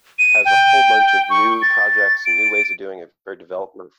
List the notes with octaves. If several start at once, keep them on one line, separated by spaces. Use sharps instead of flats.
D#7
G5
C#6
A6
D7